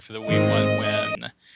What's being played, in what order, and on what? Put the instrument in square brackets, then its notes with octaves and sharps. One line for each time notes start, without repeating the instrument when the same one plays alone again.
[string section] G#2 D#3 G#3 C4 D#5